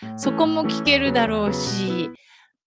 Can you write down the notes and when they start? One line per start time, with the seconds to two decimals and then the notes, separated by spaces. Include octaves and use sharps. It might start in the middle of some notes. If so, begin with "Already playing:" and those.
0.02 A2
0.23 E3 A3 C#4
0.43 A2
0.64 E3 A3 C#4
0.85 E2
1.05 C#3 F#3 B3
1.26 E2
1.46 C#3 F#3 B3
1.67 B2
1.88 B3 E4